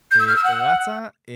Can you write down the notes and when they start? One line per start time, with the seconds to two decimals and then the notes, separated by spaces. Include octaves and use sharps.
0.11 G6
0.20 E6
0.28 F6
0.36 E6
0.44 F#5